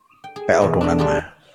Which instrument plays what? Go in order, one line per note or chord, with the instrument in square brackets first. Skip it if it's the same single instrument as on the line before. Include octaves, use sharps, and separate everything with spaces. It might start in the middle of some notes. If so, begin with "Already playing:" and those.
[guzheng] G5
G#4
E2 B2
D4 A4 D#5 E5
G3 D4 F4 G4 G#4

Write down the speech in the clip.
ไปเอาตรงนั้นมา